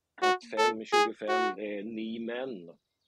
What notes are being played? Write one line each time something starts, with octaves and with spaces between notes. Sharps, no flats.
F#4
A4
G#4
F#4